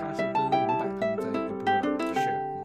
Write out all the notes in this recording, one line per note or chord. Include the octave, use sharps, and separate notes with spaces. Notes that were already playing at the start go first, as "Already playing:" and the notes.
Already playing: G3 E4 G4
G3 E5
A5
E4 G4 G5
A5
G3
E5
C4 A4
E4
G3
G4
C4 D4 A4
E4
D3 G4